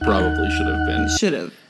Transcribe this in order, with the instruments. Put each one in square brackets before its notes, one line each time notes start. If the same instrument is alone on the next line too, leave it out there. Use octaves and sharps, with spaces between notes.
[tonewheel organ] D#2 D#4 F#5 F#6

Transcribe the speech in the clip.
probably should have been. Should have.